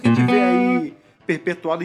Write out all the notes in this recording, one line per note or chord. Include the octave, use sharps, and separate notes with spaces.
A#2
B2
B3